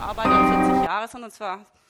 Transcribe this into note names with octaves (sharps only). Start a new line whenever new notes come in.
F#3 G3 C4 D#4 D#6